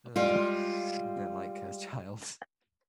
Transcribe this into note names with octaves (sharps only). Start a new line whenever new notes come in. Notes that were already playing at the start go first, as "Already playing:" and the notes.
G3 G#3 F4